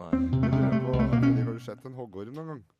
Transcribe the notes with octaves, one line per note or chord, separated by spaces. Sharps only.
E2 C4
C3
A3
C3 G#3
G3
C3 A3
C2
A3
B2 A#3
C#4